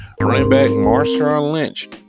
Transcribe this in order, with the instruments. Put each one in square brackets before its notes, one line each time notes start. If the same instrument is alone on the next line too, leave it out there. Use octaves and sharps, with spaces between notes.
[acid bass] G#2 [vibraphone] C4 [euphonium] A#4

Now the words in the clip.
running back Marshawn Lynch